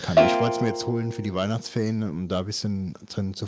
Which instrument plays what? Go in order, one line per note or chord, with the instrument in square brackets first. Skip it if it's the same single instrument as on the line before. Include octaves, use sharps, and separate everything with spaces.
[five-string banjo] A#3 C4 F4 E5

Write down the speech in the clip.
kann. Ich wollte es mir jetzt holen für die Weihnachtsferien, um da ein bisschen drin zu